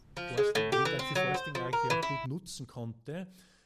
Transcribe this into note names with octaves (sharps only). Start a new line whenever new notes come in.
F3
G#3
A2
G4
E3
C4
F#3
C5
F3
A#4
E3
E4